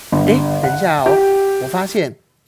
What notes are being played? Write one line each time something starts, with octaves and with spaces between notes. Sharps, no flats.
G1
F#5
G4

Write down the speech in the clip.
哎，等一下哦，我发现